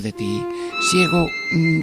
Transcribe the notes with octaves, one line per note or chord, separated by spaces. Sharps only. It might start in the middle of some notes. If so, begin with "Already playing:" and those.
F4
E6
C7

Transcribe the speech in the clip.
de ti, sigo mm,